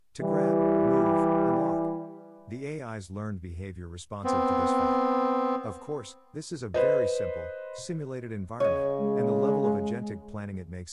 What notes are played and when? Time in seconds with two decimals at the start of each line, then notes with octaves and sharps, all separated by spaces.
0.20 E3 G3
4.24 B3 C4
6.74 B4 C5 D#5
8.60 C#3 C#5 D#5
8.98 G#3